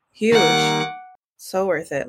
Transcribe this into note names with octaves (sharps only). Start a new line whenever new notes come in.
D#3 G3 A#3 F#5 D6